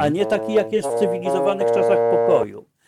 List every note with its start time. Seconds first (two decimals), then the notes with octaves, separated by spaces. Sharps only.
0.19 A2
0.83 C#3
0.90 A#2
1.25 C#3
1.60 A#2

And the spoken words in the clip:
a nie taki, jak jest w cywilizowanych czasach pokoju.